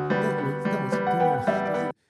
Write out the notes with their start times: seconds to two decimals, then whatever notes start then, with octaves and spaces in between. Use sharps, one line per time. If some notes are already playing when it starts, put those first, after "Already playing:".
Already playing: D2 F#4
0.10 G3 B4
0.38 B3
0.65 G3
0.92 G3 B4
1.07 F#5
1.20 B3 G5
1.33 F#5
1.47 G3 E5
1.65 D5
1.74 B3